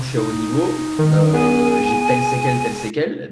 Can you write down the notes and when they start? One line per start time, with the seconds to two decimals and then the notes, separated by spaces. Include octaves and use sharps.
0.15 D#4
0.99 D#3
1.33 B3 G#4 G#5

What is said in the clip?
que je suis à haut niveau, j'ai tel séquelle, tel séquelle,